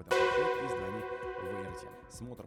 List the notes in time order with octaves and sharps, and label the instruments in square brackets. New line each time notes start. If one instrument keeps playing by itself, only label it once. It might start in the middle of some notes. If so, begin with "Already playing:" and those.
[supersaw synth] F#4 B4 C5